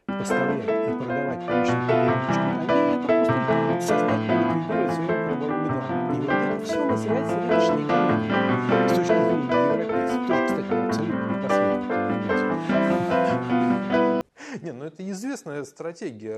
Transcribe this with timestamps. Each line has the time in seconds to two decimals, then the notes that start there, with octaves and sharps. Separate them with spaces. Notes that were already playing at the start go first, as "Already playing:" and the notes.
0.08 G3
0.28 B3 F4 A4 C5
0.48 A3
0.68 E4 A4 E5
0.88 B3
1.08 F4 C5
1.28 F3
1.48 B3 F4 B4 D5
1.68 B2
1.89 B3 F4 A4 E5
2.08 C3
2.28 E3 G3
2.49 B3
2.69 E4 B4 D5
2.89 B3
3.09 E4 A4 E5
3.29 C3
3.48 E3 A3
3.69 F3
3.88 A3 D4 F4 B4
4.08 A2
4.29 F3 B3 E4
4.48 E3
4.69 A3 C4 F4
4.89 E3
5.09 A3 E4 A4 C5
5.29 B3
5.49 D4 G4
5.69 C3
5.89 F3 B3
6.09 D3
6.28 G3 D4 G4 C5
6.49 A3
6.69 E4 B4
6.89 A2
7.08 E3 A3
7.29 F3
7.49 A3 E4 B4 E5
7.69 D3
7.89 F3 B3 D4 F4
8.09 A2
8.30 G3 C4 G4
8.49 B2
8.69 G3 C4 F4 A4
8.89 F3
9.09 A3 E4 B4
9.29 B3
9.49 E4 B4 D5
9.70 A3
9.89 C4 F4 A4
10.09 B3
10.29 E4 G4 C5
10.49 G3
10.69 B3 F4 A4
10.89 A2
11.10 G3 C4
11.30 G3
11.49 D4 G4 B4 D5
11.70 B3
11.90 D4 F4 A4 C5
12.10 G3
12.29 B3 D4 A4 C5
12.50 E3
12.69 G3 C4 E4
12.90 F3
13.10 C4 F4 B4 E5
13.29 B2
13.50 B3 F4
13.70 G3
13.90 B3 E4 B4